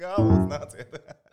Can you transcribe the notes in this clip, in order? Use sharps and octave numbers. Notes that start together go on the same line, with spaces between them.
A2
F#2